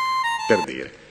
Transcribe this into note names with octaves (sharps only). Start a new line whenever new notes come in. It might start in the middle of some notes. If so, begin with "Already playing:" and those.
Already playing: C6
A#5
A5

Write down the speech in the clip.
per dire.